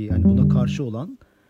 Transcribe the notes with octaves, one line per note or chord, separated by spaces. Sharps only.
F2
G3
D3